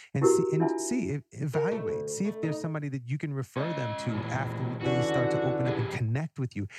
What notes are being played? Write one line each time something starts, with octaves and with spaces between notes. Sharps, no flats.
E4 F#4 G4 A#4
D4 E4 F4 E5 G#5
A#4
A3
D2
A3
D#4
C#4 C#5 D#5
A#2 E3
D#2 D3 E3 C#4 F#4
F2 G4 G#4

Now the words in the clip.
And see and see evaluate. See if there's somebody that you can refer them to after they start to open up and connect with you.